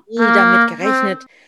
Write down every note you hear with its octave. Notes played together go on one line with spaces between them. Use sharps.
A#3
C4